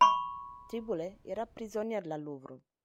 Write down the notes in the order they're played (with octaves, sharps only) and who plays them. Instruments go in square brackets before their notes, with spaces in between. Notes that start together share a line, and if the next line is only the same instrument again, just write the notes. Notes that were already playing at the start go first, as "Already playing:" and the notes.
[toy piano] B5 C#6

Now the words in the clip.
Tribule era prizonier la Louvre.